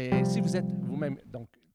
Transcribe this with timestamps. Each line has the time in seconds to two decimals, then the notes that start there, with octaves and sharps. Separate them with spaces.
0.12 C3 F3 G3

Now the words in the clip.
si vous êtes vous-même, donc,